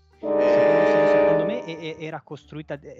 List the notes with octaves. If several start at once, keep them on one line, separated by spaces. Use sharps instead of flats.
D3 G3 G#3 D#4 A4 D5